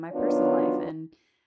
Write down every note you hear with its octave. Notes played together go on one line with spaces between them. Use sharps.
D#3 F#3 B3 D4 F4 C#5